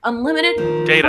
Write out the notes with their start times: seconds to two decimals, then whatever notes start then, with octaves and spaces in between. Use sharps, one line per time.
0.24 A#4
0.58 D#3 F3